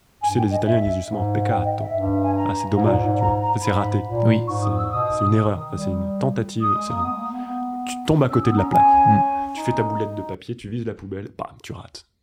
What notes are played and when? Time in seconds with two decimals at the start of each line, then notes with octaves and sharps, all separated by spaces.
0.21 G2 G#5
0.36 G5
0.51 D#5
0.65 E5
1.06 G#2
1.49 G5
1.64 D#5
1.79 E5
1.93 G2
2.22 G#5
2.34 A#5
2.77 G#2
2.85 A#2
2.92 G#2
3.20 A#5
3.41 A#5
3.62 G#2 B5
4.05 A#2
4.47 G#2 C#6
4.61 D#6
4.75 E6
4.90 B2 D#6
5.54 D#3
5.74 G3
6.60 D#6
6.74 G#3
6.89 A#3
7.03 B3
7.11 G#3
7.17 A#3
7.31 B3
7.45 B3
8.30 C#4 E6
8.44 B3 D#6
8.58 C#4 A#5
8.72 C#4 G#5
9.57 D#4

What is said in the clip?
tu sais, les Italiens ils disent justement peccato. Ah, c'est dommage, tu vois. Enfin, c'est raté. Oui, C'est une, c'est une erreur. Enfin, c'est une tentative. C'est un... Tu tombes à côté de la plaque. Mm. Tu fais ta boulette de papier, tu vises la poubelle, bam, tu rates.